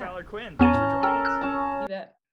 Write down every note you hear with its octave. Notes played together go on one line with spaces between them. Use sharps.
E2 B3 C#4 A5 A#5 D#7
A2
A4 A#4 G5
F6 F#6
C#4 A5 A#5